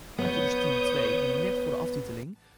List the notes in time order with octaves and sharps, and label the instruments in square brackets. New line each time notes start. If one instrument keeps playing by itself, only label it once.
[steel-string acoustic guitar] B3 [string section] C#5 D#6 G6